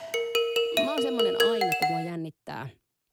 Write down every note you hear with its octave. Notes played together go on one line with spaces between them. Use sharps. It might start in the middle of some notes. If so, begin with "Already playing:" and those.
Already playing: E5
A#4 C#7
A#4 D#7
A#4 E7
E5 D#7
A#4
A#4
A#4 G#6
F#5
E7
F#5